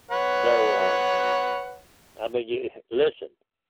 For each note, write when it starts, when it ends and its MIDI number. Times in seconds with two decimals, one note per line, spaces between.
0.11 1.79 71
0.11 1.79 73
0.11 1.79 78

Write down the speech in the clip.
So, um, I mean, you, listen.